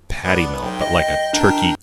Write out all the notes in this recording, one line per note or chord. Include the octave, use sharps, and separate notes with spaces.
B3 D4
B1 G5
D#5
D4 A#4 G5